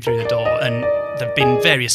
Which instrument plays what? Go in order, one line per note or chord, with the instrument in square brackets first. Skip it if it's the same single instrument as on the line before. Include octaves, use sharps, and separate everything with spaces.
[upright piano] A#4
D5
D#5
D5
G#4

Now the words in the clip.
through the door. And there have been various